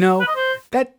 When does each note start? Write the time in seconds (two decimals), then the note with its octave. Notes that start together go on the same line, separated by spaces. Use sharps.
0.20 B4
0.28 D#5
0.36 C5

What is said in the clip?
know, that